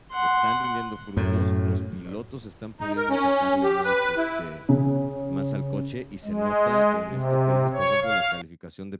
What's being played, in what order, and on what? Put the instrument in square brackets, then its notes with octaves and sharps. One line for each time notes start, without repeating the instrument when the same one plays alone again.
[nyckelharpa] F#5 C6
[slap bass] F#2 A2
[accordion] D#4
A#4
C#4
G4
B4
E4
[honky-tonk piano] C#3
[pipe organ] G#3
C3
C#5
F5